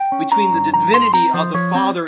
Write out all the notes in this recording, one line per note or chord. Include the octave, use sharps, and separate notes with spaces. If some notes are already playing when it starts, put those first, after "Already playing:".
Already playing: G5
C#4
C#4 A#5
G2
F3 A#5
G#2 C6
C4 A#5
F3 C5
F3 C#5
C4